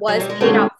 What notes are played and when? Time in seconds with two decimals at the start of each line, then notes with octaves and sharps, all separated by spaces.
0.08 F#3
0.20 G3
0.30 G#3
0.41 C3 D#3 G#3 A3 C#4 F#4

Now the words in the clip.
was paid out